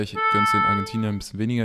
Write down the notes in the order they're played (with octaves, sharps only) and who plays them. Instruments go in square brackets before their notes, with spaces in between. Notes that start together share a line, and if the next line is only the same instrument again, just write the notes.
[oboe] A4